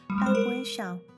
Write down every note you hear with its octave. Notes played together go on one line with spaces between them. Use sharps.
G3
G#3
C5
A#4